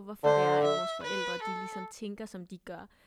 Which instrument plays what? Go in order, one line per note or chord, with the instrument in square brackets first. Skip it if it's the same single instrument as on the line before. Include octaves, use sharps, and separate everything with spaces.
[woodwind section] D3 [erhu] C5
[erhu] E5
B4
A4